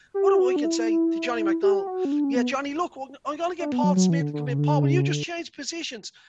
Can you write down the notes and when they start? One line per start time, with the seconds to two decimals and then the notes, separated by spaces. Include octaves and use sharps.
0.14 G4
0.39 F#4
0.56 D4
0.64 E4
1.63 G4
1.87 F#4
2.05 C#4
2.12 D4
2.24 C#4
2.36 B3
3.60 D4
3.72 B3
3.84 F#3
3.96 F#3
4.10 E3
4.21 D3
4.33 D3
4.46 C#3
4.59 D3
4.83 C#3
5.07 D3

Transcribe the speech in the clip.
What do I can say to Johnny McDonnell? Yeah, Johnny, look, I'm going to get Paul Smyth to come in. Paul, will you just change positions?